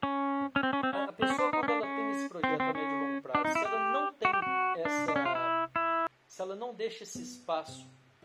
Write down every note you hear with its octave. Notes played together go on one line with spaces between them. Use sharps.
C#4
C#4
C4
C#4
C4
C#4
C4
C#4
D4
D#4
C#4
D4
C#4
C4
C4
C#4
D4
D#4
E4
G4
F#4
G4
F#4
D4
D4
C#4
F4
E4
E4